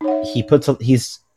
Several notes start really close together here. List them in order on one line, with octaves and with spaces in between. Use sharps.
D#4 C#5 F#5 E5